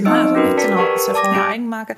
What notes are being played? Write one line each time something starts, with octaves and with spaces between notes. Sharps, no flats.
B3 C4 D#4 D#5 E6 D7
C#4 F#4 A#4 B4
D5 A5 B6 C#7
G4 A#4 B4 F#5 A5 C#6
D5 A5 D6 A#6
G4 G6 D7